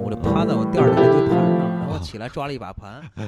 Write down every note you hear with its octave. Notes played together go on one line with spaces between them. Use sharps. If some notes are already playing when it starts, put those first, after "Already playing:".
Already playing: A#2
A2 E3 G3
C3 F3 G4
A4
E4 G4
A2 F3